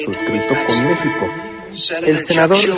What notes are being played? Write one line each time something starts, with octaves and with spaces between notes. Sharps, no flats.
E4 A4